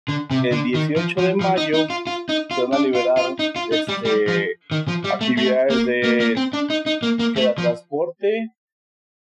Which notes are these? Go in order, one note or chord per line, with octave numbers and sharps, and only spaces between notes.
D3
C3
D3
D#3
F3
F3
F3
D#4
D#4
F4
F4
D#4
F4
D4
F4
F4
D#4
F4
D#4
G3
G3
F3
D#3
F3
G3
A3
A3
A#3
A#3
A#3
C4
D4
D#4
D#4
A#3
A#3
A3
F3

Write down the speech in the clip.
el 18 de mayo se van a liberar este actividades de queda transporte,